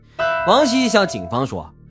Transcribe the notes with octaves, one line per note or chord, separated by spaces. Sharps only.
E5 F5 B5 E6 F#6 G6